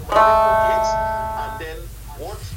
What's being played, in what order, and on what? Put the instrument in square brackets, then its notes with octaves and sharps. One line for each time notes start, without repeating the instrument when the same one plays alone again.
[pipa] G#3 A3